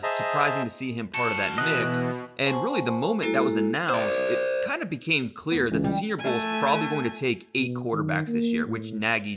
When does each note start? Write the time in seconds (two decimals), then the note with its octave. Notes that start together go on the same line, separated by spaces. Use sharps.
0.03 G#4 C5 D#5 E5 A5 A#5
1.14 F#4 A5 C#7
1.58 B2 E3 D#5 F#6
2.45 C5 F#5 G#5 A5 C6 C#6
3.23 G#3 A#3 E4 F#4 A4
3.89 C5 D5
5.52 E2 A3 B3
5.72 C#2 E3
5.84 G3
6.19 A3 G#5
7.58 B2
7.93 D#3
8.27 A#3
8.66 A2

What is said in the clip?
surprising to see him part of that mix. And really, the moment that was announced, it kind of became clear that the Senior Bowl is probably going to take eight quarterbacks this year, which Nagy